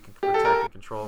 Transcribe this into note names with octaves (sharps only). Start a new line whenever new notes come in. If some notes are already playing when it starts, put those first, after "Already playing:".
G4
A4
A#4